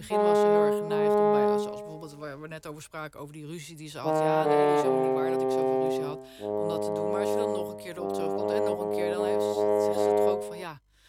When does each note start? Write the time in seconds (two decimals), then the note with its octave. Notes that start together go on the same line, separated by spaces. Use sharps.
0.11 G#3
0.90 G#3
4.05 D#3
4.44 D3
4.83 C3
6.41 G#2
7.98 G2
8.37 G#2
8.77 G#2
9.16 G#2
9.56 G#2
9.95 G#2